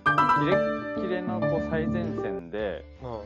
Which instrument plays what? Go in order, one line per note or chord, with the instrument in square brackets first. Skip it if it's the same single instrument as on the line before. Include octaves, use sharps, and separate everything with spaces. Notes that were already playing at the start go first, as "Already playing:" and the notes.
[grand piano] D3 [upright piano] D6 G6
[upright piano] B5 E6
[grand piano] B3
[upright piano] B5 E6
[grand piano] D3
[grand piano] A3 [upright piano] D5
[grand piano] D4
D4
A3
D4
A2
[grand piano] D3 [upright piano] D5
[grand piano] D2
D2
A2
G4
G4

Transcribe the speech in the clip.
キレッキレのこう最前線でうん。